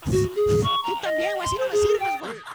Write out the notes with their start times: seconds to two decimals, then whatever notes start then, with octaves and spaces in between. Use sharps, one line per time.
0.12 F#4
0.36 G#4
0.64 C#6
0.84 A#5
1.04 D#5
1.43 C6
1.58 C5
1.72 G#4
2.00 G5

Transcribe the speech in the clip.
Tú también, güey, así no me sirves, güey.